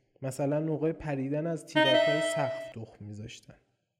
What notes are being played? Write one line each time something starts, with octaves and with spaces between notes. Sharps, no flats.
D#4
D#5
E5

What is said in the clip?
مثلا موقع پریدن از تیرک های سقف تخم میذاشتن.